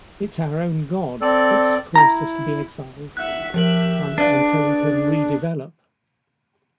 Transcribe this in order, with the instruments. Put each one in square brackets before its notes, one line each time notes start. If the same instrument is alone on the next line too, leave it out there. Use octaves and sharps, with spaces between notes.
[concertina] C4 A4 D5
[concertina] E4 [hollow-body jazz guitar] A#5
[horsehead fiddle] E5 F#5 [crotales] F#6
[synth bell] F3 A#4 F#7 [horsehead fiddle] G4 E5
[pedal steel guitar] D4 [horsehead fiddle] G#4 [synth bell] B4 D5 F5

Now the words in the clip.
it's our own God that's caused us to be exiled. Um, and so we can redevelop